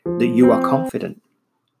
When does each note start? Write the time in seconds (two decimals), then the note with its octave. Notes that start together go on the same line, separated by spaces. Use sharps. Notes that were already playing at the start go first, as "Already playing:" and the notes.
0.06 F3
0.43 C4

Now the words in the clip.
that you are confident.